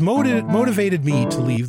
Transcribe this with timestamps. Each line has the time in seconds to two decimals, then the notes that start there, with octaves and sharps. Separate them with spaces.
0.16 A2 A3
0.31 G3
0.48 A3
1.10 D3 G3
1.27 E3